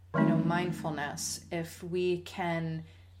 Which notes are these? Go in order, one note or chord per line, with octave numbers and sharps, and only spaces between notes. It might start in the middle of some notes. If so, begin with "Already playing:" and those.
D#3 F#3 G#3 A3 C4 D#4